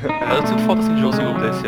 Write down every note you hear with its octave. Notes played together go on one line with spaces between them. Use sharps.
D#4
D#4
D4
G#3
B2 A3
C3 D#3 G#3
F#3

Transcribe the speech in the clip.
Mas eu sinto falta assim de jogo single player esse